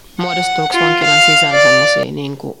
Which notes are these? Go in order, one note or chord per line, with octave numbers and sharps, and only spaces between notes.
F#5
F4
F5
D5